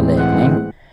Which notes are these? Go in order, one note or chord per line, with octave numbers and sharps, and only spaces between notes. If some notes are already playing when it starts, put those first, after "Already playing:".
Already playing: A2 E3 G#3 C4
F#5